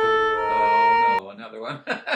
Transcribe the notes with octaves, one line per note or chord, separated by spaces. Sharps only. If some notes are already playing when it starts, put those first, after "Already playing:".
Already playing: A4
A#4